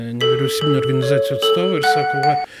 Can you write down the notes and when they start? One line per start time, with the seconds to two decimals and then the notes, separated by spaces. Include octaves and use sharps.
0.21 A4 B6
0.61 A4
1.02 C#5
1.42 A4
1.83 F#5 F#6
2.23 F#5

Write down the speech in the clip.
nevyriausybinio organizacijų atstovai ir sako, va,